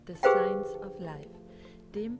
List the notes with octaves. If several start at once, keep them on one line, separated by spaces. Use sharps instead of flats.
G4 G#4 B4 C5 F5 G5